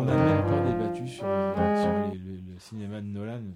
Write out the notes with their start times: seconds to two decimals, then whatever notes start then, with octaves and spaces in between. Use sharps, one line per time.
0.08 G2 D#3
0.18 F2
0.29 G2
0.46 F3
1.20 G3
1.57 F2 G#3
1.83 F2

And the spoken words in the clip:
On n'a même pas débattu sur euh, sur les, les- le cinéma de Nolan.